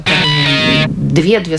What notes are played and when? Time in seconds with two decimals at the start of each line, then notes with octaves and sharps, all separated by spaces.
0.07 F#3 A3
0.24 B1 B5
0.46 A#4 D#5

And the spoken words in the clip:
там, две-две